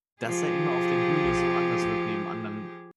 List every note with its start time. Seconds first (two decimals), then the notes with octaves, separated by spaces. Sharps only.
0.22 F3 G4 G#4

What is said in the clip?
dass er immer auf der Bühne so anders wirkt neben anderen